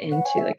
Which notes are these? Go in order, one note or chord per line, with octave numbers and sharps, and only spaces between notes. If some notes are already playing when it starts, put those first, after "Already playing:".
Already playing: C#5
B4 F#5
C#5 G#5
E5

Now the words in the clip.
into like